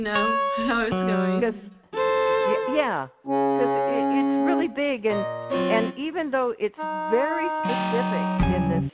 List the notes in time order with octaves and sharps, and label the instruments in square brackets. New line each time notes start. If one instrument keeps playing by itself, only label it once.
[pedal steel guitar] C#5
F#3
[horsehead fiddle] A4 C5
[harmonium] C#3 C#4
[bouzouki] A#2 D#5
[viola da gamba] F#3 C4 [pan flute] F4 [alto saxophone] C#5
[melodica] D#4
[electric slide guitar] F#3 G5
[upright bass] D#2 C#3 [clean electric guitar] F3 G3 G#5